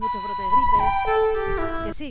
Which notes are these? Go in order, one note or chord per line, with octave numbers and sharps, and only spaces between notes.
B5
G5
A4
A4
G4
E4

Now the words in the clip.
mucho brote de gripes que sí,